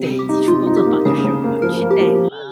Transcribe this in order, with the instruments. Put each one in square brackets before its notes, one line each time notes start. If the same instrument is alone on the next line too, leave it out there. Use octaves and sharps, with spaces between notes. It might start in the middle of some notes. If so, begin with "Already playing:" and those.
Already playing: [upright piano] C3
G3
[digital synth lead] G4
[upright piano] D#4
[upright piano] C3 [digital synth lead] F4
[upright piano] D#4
[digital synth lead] G4
[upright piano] A#3
[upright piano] C#3 [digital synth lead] G#4
[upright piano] C#3
A#3
[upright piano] F3 [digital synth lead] A#4
[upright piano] A#3
[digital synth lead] G4
[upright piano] F3